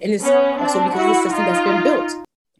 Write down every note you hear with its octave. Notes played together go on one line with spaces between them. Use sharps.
B3 C#4
C4 D4
E4 F#4
D#4 F4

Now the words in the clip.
And it's also because of the system that's been built.